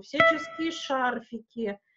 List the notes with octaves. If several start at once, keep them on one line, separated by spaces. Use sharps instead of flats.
E5